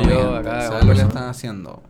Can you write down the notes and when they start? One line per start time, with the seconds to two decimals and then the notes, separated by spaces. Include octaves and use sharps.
0.04 D#4
0.82 G2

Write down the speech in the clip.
mi yo gente? acá, ¿Sabes lo que están haciendo?